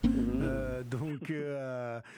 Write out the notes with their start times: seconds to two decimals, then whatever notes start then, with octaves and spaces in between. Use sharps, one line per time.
0.03 G#1 A#3 C4 C#4